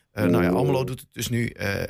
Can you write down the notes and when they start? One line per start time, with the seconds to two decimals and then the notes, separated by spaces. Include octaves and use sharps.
0.20 F2
0.50 F#2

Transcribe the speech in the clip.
Eh, nou ja, Almelo doet het dus nu, eh,